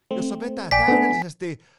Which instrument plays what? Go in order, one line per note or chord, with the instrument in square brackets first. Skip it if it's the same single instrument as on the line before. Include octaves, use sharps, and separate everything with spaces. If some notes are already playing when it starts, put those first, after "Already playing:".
[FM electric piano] A3 C4
[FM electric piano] A#1 D5 G5 [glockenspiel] G#5 B6
[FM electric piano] A3 [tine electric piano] B3 D4